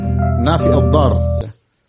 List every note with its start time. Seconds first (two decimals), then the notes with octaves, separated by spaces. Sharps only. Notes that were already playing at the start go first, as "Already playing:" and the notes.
Already playing: E2 B2 G3 F5
0.19 F5
0.22 E5
0.58 E2 B2 G3 D5